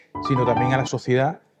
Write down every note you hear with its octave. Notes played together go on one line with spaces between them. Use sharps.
D2 B5
D6
D3 B3 B5
A5
D2 G5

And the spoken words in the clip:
sino también a la sociedad